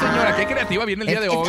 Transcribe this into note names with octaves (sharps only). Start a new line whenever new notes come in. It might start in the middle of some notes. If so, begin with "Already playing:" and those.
F#2 F3 G#3 C4 D#4 C6
A#6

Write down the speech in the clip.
señora. Qué creativa viene el día Es de que hoy.